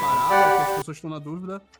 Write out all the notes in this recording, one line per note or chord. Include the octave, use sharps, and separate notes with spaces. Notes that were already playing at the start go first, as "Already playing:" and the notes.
Already playing: B5
G4 D5 F#5